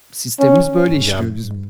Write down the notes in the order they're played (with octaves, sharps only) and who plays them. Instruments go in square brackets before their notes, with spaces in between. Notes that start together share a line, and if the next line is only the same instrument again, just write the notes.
[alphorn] C#4